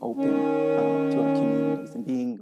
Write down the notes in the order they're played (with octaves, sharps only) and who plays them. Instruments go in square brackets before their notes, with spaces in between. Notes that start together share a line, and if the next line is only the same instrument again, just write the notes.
[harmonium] D#3 C#4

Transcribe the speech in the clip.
open uh, to our communities and being